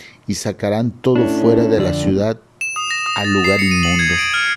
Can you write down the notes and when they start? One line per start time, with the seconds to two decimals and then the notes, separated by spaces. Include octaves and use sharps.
1.16 A2 C#4 D4
1.77 F2 D3 D5
2.03 F#1
2.61 E7
2.76 D#6
2.91 A#6
3.06 D#6
3.25 A6
3.44 C7
3.59 C#7
3.71 D#7
3.83 F#7
3.99 G#6
4.18 D7
4.34 F6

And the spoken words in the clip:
y sacarán todo fuera de la ciudad al lugar inmundo.